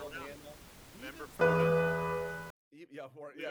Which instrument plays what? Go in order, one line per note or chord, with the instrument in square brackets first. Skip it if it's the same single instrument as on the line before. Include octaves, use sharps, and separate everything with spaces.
[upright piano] E2 B4